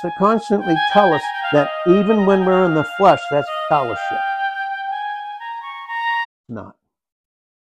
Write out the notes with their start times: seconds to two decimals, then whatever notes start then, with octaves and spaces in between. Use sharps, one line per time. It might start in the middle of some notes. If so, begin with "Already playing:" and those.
Already playing: G#5
0.58 G5
0.75 G#5
0.90 G5
1.11 A#5
1.22 G#5
1.33 G5
1.43 F5
1.54 D#5
2.17 A#5
2.28 G#5
2.40 G5
2.50 F5
3.47 D#5
3.70 F5
3.95 G5
4.90 G#5
5.39 A#5
5.62 C#6
5.87 A#5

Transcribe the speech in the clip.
to constantly tell us that even when we're in the flesh, that's fellowship. Not.